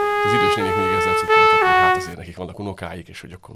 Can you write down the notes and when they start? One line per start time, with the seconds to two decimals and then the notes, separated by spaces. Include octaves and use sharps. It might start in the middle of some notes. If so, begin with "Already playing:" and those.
Already playing: G#4
0.60 A4
1.28 A4
1.62 F#4